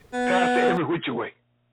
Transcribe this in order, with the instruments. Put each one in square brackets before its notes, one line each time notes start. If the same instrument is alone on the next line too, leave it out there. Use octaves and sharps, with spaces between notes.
[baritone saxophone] B3